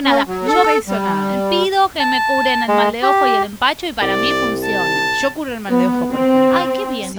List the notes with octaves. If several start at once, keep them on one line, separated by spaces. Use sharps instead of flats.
C#4
F#3
A4
G3
A5
G#3
G4
C2 D5
A5
B3
C4